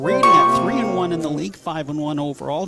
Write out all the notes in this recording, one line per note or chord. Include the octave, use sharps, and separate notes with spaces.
C3 G3 C5
F4 G4 C#6
C3 A#3
D#3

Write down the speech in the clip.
Reading at 3 and 1 in the league, 5 and 1 overall.